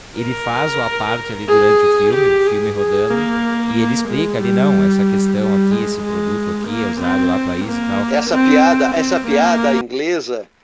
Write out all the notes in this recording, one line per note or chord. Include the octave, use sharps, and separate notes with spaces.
A#4
G#4
G4
G#4
G#4
A#3
G#3
G3
G3
G#3
G#3
A#3
C4
A#3
C4
C4
A#3